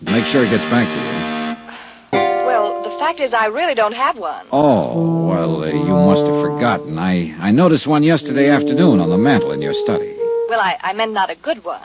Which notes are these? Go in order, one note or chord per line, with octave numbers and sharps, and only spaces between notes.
A#3 G4
F4 G4 D5 F5 F#5
E3
D3
D3
A#4
G#4
A#4